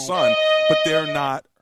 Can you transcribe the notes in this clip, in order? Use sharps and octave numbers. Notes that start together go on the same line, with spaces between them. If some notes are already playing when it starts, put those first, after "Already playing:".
D#5